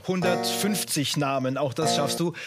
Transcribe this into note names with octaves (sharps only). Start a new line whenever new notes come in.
A#2 F#3
A#2 F3